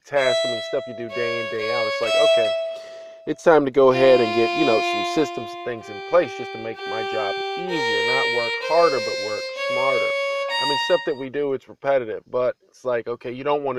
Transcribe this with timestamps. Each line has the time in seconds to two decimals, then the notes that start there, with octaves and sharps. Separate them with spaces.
0.17 E5
1.10 C#5
1.57 C#5
2.05 E5
3.92 F4
5.81 G4
6.75 G4
7.69 A#4
8.62 C5
9.57 C#5
10.50 A#5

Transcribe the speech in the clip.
tasks. I mean, stuff you do day in, day out. It's like, okay, it's time to go ahead and get, you know, some systems and things in place just to make my job easier, not work harder, but work smarter. I mean, stuff that we do, it's repetitive, but it's like, okay, you don't want